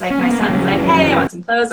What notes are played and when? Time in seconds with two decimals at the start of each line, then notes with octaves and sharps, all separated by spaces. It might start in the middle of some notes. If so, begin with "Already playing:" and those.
0.11 C#4
0.21 B3
0.31 A#3
0.41 G#3
0.50 C#3 F#3
0.62 F#3
0.72 F#2 E3
0.84 F#3
0.94 C#3 F#3
1.05 E3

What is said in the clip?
Like my son's like, hey, I want some clothes.